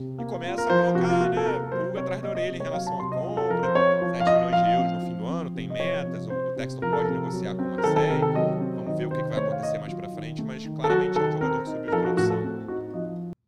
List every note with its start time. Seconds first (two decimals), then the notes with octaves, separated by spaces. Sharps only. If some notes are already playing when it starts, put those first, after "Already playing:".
Already playing: C3
0.18 A#3
0.44 F4
0.58 A#4
0.70 F3 C5
0.95 C3 F#4
1.10 F4
1.20 A#3 F#4
1.37 A4
1.46 C3 A#4
1.64 A#4
1.72 F#3 C5
1.96 C3 C#5
2.22 A#3 D#5
2.35 D#5
2.48 C3
2.60 C#5
2.73 F#3 F5
2.87 A5
2.99 C3 C6
3.12 D#5
3.24 F4
3.37 A4
3.49 F3 A#4
3.63 C5
3.75 C4 C#5
4.02 F3
4.20 F5
4.27 F4 D#5
4.52 F3 F5
4.77 C4
5.03 F3
5.28 C4
5.54 C3
5.70 D#5
5.79 F3 C#5
6.05 C3
6.30 C4 C5
6.56 C3
6.82 F3 A#4
6.93 A4
7.05 C3 A#4
7.33 F#3
7.59 C4
7.78 A#4
7.84 D#3 A4
7.96 A4
8.09 C3 A#4
8.22 A4
8.35 F#3 D#5
8.60 C4
8.85 D#3 D#5
9.11 C3 C5
9.30 C5
9.36 A3 C#5
9.52 F5
9.62 D#3 D#5
9.87 F#3 F4
10.13 D#3
10.38 A3
10.64 D#3
10.84 A4
10.90 F#3 F#4
11.16 D#3 A4
11.41 C4 A#4
11.67 D#4
11.88 A#4
11.92 F3 A4
12.05 F#4
12.17 A2 F#4
12.30 A4
12.43 C4
12.68 D#4 F#4
12.94 F3 D#5